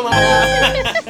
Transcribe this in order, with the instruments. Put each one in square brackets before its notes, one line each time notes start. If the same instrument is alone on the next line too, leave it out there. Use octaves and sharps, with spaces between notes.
[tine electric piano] G#1 C5 [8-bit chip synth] G5 G#6